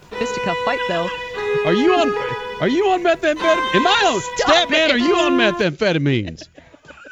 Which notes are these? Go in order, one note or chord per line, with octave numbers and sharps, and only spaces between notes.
B4
G#4
B4
C5
B4
F4